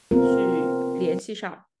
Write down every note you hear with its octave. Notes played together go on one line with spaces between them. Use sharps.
B3 C4 F4 A#4